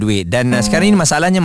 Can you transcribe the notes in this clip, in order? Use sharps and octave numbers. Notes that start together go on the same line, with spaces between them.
G#2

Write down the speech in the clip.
duit dan uh, sekarang ini masalahnya